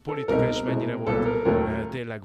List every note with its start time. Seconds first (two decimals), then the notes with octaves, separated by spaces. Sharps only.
0.09 A4
0.28 C2 B2 G#3 C4 D#4 A#4
0.67 B2 G#3 C4 E4
1.07 C2 A#2 F#3 B3 A4
1.26 A#4
1.45 D#2 D#3 F#3 A3 A#4